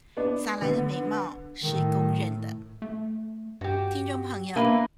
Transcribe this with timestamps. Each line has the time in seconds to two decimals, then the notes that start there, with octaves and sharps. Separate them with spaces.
0.17 B3 D4
0.62 D3 B3
1.63 A2 D#3
2.82 A3
3.61 G2 F#4 G4
4.56 A#3 D4 E4 B4